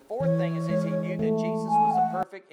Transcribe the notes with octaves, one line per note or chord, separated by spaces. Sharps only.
E3 C#5
G#3
A3
G#5
F#5